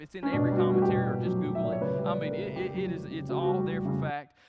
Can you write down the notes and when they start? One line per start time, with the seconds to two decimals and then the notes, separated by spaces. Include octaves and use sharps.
0.23 C#4
0.33 B2 D4
0.52 G3
0.57 F#4
0.70 G3 F#4
0.82 G4
0.88 B2
1.07 A#2
1.26 F#3
1.44 F#3
1.55 E5
1.63 A#2 D5
1.72 C#5
1.81 C#3 B4
1.99 G3
2.06 D5
2.18 G3
2.30 A#4
2.37 C#3
2.55 C#3 G4
2.74 F#3
2.92 F#3
3.11 C#3
3.29 C#3 F#4
3.36 G4
3.43 F#4
3.49 G3
3.67 G3
3.85 C#3